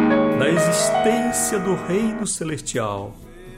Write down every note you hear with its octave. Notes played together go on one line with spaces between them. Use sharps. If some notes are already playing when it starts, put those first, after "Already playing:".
Already playing: D#2 D#3 G#3
C#5
D#5
E5
F#5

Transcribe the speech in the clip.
na existência do Reino Celestial.